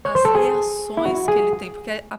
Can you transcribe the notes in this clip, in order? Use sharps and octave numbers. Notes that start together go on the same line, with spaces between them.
C#5
C5
A4
G#4
E4
F#4
G#4